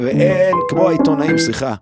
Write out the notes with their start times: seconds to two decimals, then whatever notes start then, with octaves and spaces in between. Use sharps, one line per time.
0.11 D3 A3
0.30 C#5
0.53 B4 C6
0.75 E3 E5
0.99 C#4 D4
1.28 E3 G6 C7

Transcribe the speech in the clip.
ואין, כמו העיתונאים, סליחה,